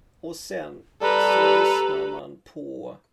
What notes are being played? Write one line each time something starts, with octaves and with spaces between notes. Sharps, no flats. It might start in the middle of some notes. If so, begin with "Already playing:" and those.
G3 G4 A4 B4 A#5